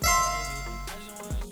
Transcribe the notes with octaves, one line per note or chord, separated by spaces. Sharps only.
E5 F5 C6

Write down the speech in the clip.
baby. I just want